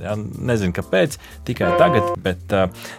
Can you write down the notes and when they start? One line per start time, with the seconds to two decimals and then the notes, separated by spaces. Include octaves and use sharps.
1.62 F4
1.65 F5
1.68 C5